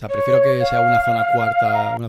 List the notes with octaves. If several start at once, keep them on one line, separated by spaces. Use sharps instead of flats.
C#5
F5
A#5